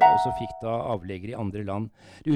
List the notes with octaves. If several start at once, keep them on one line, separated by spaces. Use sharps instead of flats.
E5 F#5 A#5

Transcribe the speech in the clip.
også fikk da avlegger i andre land. De